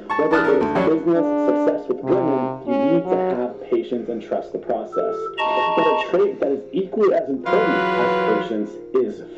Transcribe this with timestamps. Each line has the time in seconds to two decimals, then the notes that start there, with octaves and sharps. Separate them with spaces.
0.10 A5 C#6
0.31 E3 D4 A5 D#6 F6 F#6
0.44 D4 A4 A#4
0.61 D2
0.75 F#2 F#3 G3 C#4
1.16 D4
2.04 C3
2.67 C#4
3.05 F#3
4.94 A4
5.38 D#5 A5 A#5 C#6
7.46 E3 F#3 F4 B4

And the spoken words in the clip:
Whether it is business, success with women, you need to have patience and trust the process. But a trait that is equally as important as patience is